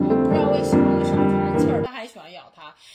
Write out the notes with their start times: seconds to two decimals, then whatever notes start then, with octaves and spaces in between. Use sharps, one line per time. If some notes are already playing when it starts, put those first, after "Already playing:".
Already playing: F2 D3 G3
0.10 A3 C4
0.30 F2 D3 G3 A#3 D4
0.72 F2 D3 G3 A#3 D4
1.14 F2 D3 G3
1.54 A1 G2 D3 A#3